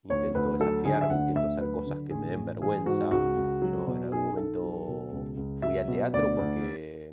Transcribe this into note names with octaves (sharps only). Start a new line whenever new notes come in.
D2 C#5
D2 B4
F#3 A4
D3 G#4
E5
D2 F#5
D2 E5
F#3 B4
D3
A1 G#4
A1
E3 G#4
G#2 F#4
C#2 F#4
C#2
F#3
B2
B1 G#4
B1 A4
F#3
B2
C#2
C#2
F#3 E5
B2
D2 D5
D2